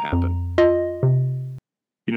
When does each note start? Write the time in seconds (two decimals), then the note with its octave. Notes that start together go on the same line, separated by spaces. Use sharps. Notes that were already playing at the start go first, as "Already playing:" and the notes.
Already playing: A#5
0.12 F2
0.58 F4 D#5
1.03 C3